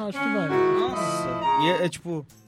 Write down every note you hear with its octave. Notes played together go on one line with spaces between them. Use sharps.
C#4
G#2 D#3 E4 F#4
F3 A3 E4 D#5 B5
C#3 D#5 A#5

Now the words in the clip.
Acho que vai. acho que Nossa. E é, é, tipo,